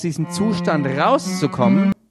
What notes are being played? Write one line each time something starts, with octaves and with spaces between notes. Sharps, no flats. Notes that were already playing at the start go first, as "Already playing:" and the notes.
F3
F#3
G3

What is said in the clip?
diesem Zustand rauszukommen